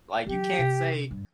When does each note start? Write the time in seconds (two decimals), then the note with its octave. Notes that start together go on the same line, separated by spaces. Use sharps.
0.27 E3 F#3 G4
0.58 C3
1.11 G2